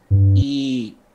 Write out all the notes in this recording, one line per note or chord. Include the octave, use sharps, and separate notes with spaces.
G2